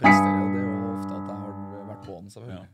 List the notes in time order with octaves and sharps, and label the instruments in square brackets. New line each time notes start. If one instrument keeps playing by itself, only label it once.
[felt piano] G2 G#5 D#6 B6 C#7